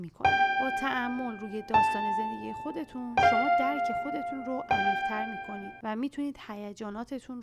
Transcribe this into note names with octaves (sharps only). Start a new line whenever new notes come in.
G5
A5
G5
F5
G5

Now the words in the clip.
می‌کنن. با تعمل روی داستان زندگی خودتون شما درک خودتون رو عمیقتر می‌کنید و می‌تونید هیجاناتتون